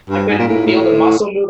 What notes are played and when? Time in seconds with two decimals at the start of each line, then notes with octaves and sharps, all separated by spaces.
0.10 G2
0.29 G#2
0.39 A#2
0.47 A2
0.67 A2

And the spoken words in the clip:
I couldn't feel the muscle move.